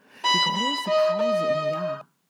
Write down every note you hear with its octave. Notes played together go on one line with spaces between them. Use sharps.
B5
B5
D#5
D#5